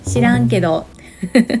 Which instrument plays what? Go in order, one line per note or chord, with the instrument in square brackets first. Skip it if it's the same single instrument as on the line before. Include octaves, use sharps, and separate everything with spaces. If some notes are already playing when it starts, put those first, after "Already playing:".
[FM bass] F#2
C3
F#3
B2